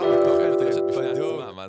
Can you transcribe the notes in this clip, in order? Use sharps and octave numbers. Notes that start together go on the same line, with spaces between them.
F4 G4 B4 D5 E5